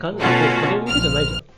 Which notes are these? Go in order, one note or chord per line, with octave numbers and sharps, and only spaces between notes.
B2 A3 C#4 F4 F#4 A4
A#1 F6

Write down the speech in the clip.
うん、あ、これ子供向けじゃないじゃん。